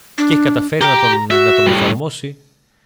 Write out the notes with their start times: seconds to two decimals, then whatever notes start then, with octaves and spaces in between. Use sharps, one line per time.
0.18 D4
0.81 G4 G5 A#5
1.31 F#4 E5
1.67 A2 G3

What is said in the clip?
και έχει καταφέρει να τον, να τον εφαρμόσει